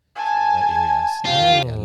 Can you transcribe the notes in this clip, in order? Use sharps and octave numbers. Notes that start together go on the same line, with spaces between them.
G#5 A5
F4 G4 F5